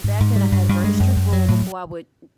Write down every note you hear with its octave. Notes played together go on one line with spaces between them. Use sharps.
G#2
G#2
G3
G2
G2
G#3
F#2
F#2
F#3
A2